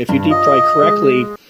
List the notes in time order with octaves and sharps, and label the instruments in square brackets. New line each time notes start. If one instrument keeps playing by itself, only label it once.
[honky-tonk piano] G2
[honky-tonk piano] F4 [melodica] D#5
[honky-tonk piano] G#3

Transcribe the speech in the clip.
if you deep fry correctly,